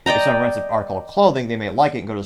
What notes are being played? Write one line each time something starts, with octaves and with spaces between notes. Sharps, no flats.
D5 D#5 G5 A#5